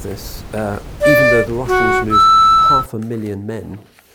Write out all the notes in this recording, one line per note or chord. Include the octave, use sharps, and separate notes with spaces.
D5
F#4
E6